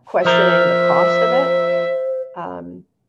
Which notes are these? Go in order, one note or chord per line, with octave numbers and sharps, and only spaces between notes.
F3 A#4 C5 E5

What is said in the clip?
questioning the cost of it, um,